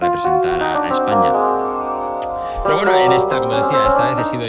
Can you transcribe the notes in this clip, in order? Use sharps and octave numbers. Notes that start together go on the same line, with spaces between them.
F4
F#4
D#4
D4
C4
A#3
G#3
G3
F#3
G3
C4
C#4
C4
C4
C#4
D4
D#4